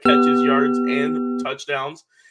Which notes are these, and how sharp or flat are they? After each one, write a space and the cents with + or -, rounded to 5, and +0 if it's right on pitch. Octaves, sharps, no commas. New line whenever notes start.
B3 +0 G4 +0 E6 +45